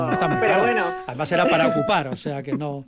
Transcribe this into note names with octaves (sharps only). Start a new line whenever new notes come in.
F#4
E5